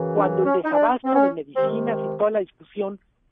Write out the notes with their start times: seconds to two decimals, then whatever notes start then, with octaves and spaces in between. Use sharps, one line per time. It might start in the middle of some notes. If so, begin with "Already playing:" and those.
Already playing: F#2 C#3 E3
0.17 D4
0.45 C#4
0.65 D#4
0.72 D4
1.05 C4
1.14 C#4
1.56 C3 D#3 G#3 C4